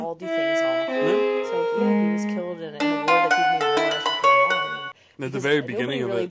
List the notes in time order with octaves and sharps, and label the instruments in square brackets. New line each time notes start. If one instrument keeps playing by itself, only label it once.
[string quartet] E4
C4 G#4
A#4
G#3
[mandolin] D4
F4
F#5
A4
E4
F#6
B5
C#5
F#5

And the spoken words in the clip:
Baldy things off. No. So yeah, he was killed in, in a war that he didn't even realize was going on. I mean, at the very beginning really it.